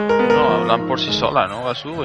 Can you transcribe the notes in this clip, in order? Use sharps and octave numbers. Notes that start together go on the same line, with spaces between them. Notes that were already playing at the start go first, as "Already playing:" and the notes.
Already playing: G#3
A#4
B3
A#4
F3
G#2
G#3